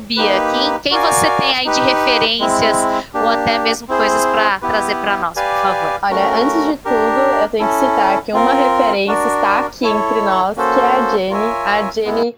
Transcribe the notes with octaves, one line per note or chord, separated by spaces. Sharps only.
A#3 D#4 G4 B4
F#4 A#4 D5 F5 G#5
D#4 G4 B4
G#3 C4 E4
A#3 D4 G4
C4 E4 G#4 C5
B3 E4 G4 B4
G4 B4 D5 F5 G#5
A3 C#4 F#4 A#4
D4 G4 A#4
C#4 E4 A4
C4 F4 A#4
D4 F#4 A#4 D5
E4 A4 C#5
A#3 C#4 F#4 A4 C5
F4 A#4 C#5 E5 G#5
G#3 B3 E4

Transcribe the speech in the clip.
Bia. Quem, quem você tem aí de referências ou até mesmo coisas para trazer para nós, por favor? Olha, antes de tudo, eu tenho que citar que uma referência está aqui entre nós, que é a Jenny. A Jenny,